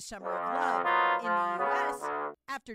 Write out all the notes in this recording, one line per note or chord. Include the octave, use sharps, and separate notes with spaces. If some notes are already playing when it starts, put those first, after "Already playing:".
F2
F3 F#3 A#3 B3 D#4 F4
F3
C#3 B3
D2